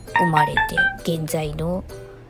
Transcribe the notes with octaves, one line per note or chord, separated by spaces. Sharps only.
A#5
A#5
A5
G5